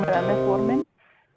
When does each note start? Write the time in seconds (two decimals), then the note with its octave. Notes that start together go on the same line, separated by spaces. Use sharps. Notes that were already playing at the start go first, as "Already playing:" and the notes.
Already playing: D#3
0.13 C3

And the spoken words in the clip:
me da metformin,